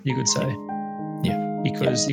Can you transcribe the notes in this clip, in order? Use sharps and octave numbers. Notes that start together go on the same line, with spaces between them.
G#3 A#5
C6
D4
G#3 G5
D#3
G#3 F5
D#4
D#4 D#5